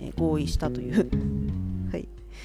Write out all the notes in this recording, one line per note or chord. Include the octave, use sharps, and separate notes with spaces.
E2
B2
D2 G2 C#3 G#3
F#2